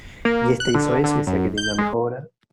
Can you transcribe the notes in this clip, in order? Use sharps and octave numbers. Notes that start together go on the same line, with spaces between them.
A#3
F#6
D3
D3
F#2
G6
G#3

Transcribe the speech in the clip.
Y este hizo eso y decía que tenía una mejora.